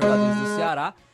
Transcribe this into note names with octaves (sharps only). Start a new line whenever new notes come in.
G#3